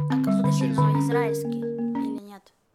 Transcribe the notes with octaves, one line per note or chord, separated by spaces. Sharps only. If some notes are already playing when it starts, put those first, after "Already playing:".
Already playing: D3
C4
G3
D3
C4
D3
C#4
A#4
A#4
A#3
A#4
A#3
C#4